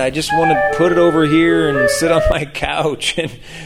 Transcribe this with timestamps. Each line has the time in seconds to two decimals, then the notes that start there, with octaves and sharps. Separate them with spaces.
0.30 G#5
0.43 G5
0.55 D5
0.69 A4
1.48 G#4
1.76 D5
1.88 C#5
2.06 E5
2.14 D#5